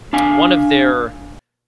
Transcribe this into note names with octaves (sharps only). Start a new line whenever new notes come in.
D4 F5 G#5